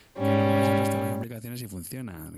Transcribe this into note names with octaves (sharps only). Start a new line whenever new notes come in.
G#2 G3 C#4